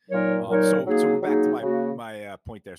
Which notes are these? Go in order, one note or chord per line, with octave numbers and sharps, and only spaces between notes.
A#2 F#3 D#4 A#4 C#5
A#2 F#3 D#4 A#4 C#5
F#3 A#3 D#4 G#4
F#3 A#3 D#4 G#4
C#3 A#3 F#4